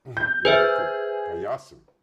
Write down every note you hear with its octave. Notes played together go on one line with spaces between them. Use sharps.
G6
G#4 B4 C5 E5